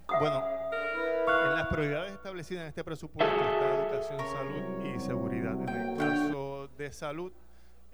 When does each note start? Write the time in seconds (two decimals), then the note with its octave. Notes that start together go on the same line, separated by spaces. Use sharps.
0.09 E5 F#5 D#6
0.26 C#3
0.72 D3 A#4
0.92 B3 E4
1.27 F5 C#6 F#6
3.21 F#4 G#4 A4 E5
4.19 C#3 A#4 C#5
4.48 C2 C3 F#3
5.68 B1 F#3 A#3 G5
5.98 D3 C#5 F#5 G5